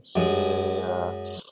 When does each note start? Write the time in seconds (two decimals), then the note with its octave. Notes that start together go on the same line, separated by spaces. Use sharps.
0.16 F#2 G#3